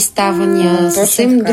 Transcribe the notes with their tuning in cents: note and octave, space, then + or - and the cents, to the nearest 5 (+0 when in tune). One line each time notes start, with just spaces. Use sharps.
F4 -30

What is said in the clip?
ставания, Ага, точно съвсем така.